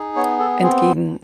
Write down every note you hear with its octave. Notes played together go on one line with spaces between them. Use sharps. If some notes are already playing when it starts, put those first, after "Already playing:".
Already playing: D#4 G#4
B3 C#5
A4
C4 G#4